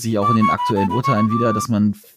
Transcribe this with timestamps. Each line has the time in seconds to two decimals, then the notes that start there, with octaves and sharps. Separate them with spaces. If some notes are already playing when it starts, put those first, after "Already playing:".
0.23 D6
0.41 C#6
0.58 B5
0.76 A5
0.90 B5
1.04 C#6
1.16 C#6
1.29 D6